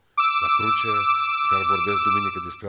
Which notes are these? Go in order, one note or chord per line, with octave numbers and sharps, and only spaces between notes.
D6 E6